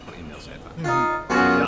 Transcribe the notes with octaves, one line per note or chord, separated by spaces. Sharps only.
D#4 F4
F#2 B3 F4 F#4 G#4